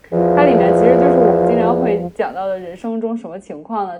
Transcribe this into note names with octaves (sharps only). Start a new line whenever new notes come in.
E2 F3